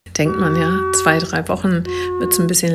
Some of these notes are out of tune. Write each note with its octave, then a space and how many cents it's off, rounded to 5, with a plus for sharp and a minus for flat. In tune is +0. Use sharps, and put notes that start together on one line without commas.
F#4 +40
F#4 -35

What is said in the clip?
denkt man ja, zwei, drei Wochen wird es ein bisschen